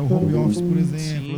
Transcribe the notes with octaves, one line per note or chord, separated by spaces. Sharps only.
F#3
G2
A#2
G#2
F3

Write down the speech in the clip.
O home office, por exemplo.